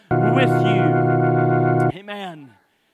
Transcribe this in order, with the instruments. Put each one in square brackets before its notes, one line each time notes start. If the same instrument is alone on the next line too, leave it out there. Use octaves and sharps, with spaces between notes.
[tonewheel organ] B2 D#3 F4 F#4